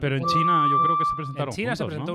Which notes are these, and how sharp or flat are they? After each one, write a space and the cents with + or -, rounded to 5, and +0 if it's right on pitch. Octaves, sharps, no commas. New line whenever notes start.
D6 -5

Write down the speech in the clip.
Pero en China yo creo que se En presentaron China se presentó ¿no?